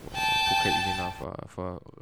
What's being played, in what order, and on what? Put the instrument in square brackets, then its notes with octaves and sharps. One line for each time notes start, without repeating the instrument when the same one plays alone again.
[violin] G5 A5